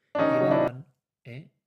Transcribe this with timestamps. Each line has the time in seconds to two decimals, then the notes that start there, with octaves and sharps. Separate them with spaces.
0.15 D4
0.18 D#3 C#4 D#4
0.41 F#3
0.51 D4 E4